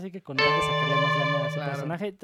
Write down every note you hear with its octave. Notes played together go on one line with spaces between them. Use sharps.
D#3 A4 D5 C6